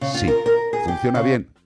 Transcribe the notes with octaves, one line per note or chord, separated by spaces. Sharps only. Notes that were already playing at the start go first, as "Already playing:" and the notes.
C#3
F4
A#4
A#4
G#4
G4
C#3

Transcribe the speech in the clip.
Sí. ¿Funciona bien?